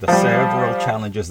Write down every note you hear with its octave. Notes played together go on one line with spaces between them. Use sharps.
F3 G3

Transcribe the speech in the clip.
the several challenges